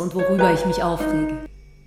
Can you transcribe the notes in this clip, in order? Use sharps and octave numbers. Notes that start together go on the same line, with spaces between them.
C#5
B4 A#5
D#4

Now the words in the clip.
und worüber ich mich aufrege.